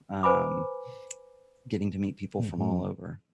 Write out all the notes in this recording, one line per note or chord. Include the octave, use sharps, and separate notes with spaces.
B4 C5 G#5 A#5 B5 D6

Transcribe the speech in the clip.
Um, getting to meet people from all over.